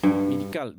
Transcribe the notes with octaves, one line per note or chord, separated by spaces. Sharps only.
G2